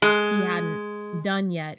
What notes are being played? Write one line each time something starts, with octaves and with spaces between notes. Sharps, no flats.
G#3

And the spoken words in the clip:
he hadn't done yet.